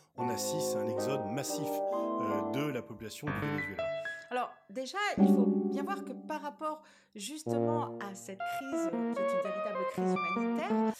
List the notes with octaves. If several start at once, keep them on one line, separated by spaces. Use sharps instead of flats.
G#2 C4 F#4 C5 A5
D#4 G4 A#4
G3 D4 A#4
A3 B3 E4 G#5 C6 D#6
D4 F#5
G1
D3
B6
E5
G#6
G3 G#3 C#4 D4 F#4 G4
A#2
F5
E4
A#3
C#5
D#5
C5
F#3
D6
A#3
A3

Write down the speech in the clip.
on assiste à un exode massif? De la population du Venezuela Alors déjà, il faut bien voir que par rapport justement à cette crise euh, qui est une véritable crise humanitaire,